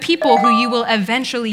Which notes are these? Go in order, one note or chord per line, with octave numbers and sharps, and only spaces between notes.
D#5
G5
F#5
D6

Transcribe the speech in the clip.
people who you will eventually